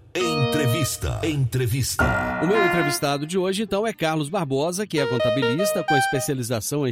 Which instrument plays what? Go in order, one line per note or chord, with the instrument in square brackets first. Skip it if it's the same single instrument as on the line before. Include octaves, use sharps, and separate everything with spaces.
[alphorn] A#3 [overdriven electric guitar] D#5
[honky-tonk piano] B1 F6
[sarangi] F4
[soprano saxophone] A#4
D#5
A#4
D#5
G5
D#5